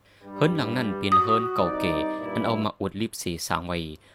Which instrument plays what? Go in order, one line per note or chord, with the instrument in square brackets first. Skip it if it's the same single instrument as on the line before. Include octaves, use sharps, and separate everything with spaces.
[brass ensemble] G2 G3
[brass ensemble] F#4 [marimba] D#6
[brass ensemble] C2 D#4 D5
G2 A#2 E4